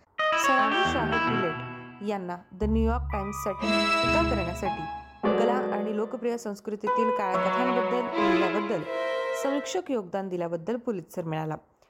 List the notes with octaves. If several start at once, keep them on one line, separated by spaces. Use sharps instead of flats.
D#5
E4
C#5
A3
G4
E2
D#2
E4
B2
C#2
B5 D6 D#6
G#3 E4 E6
C#2 B2
G#5
F#3 G#3 A4 B4 C5 D5
B4
F#3 C#5 E5
E4 F4 G#4
A#4 C5 E5